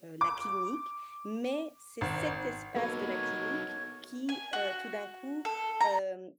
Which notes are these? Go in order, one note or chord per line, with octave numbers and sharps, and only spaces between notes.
D6
G#1
A#3 B3 D#4 F#4 A4 C#5
G#5
F#4
A4
A#5